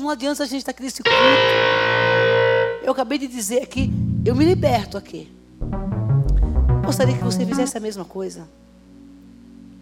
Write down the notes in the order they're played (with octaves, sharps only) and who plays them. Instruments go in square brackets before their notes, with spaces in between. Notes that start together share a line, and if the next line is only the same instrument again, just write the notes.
[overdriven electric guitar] A#4 C5
[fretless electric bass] D#1 F2 G#2
[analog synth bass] D#1
G3
A2
C#3
G1
D#2
C2
B2
G3
B2
F#3
C#4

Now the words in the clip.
Não adianta a gente estar aqui nesse culto. Eu acabei de dizer aqui, eu me liberto aqui. Gostaria que você fizesse a mesma coisa.